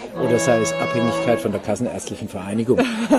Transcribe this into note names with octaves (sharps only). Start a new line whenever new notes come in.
E3 C#5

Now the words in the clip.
oder sei es Abhängigkeit von der Kassenärztlichen Vereinigung.